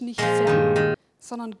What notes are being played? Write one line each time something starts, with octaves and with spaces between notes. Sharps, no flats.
A#2 F3 G#3
G2 D#3
D#3